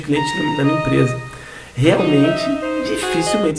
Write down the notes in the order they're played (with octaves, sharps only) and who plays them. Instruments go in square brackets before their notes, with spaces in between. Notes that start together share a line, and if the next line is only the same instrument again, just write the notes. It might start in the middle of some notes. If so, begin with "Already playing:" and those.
[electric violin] A#5
D#5
[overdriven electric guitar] C3
[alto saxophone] F#3 [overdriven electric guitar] D#4
[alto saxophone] E5
C5
[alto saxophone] F#4 [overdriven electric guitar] G#4
[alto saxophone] D#5